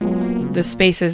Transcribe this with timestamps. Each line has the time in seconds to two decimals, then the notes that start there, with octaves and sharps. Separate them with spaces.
0.01 F#3 G#3 B3 F4
0.21 A#3
0.41 C#3
0.61 A#2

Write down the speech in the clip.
the spaces